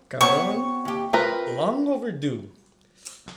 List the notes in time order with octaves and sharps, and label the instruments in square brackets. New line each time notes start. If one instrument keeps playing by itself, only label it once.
[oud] B3 C4 F#4 [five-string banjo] C#5 [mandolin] C#6
[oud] D#2 G4
[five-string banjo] C4 A#4 B4 [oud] F4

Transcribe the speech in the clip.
Cabrón. Long overdue.